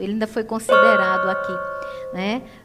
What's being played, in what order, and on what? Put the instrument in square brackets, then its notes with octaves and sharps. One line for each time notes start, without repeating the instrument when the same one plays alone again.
[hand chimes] C5 C#5 D#5 C#6 F6